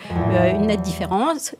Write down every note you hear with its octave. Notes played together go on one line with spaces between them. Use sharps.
G#3
F2
E2
A2
G3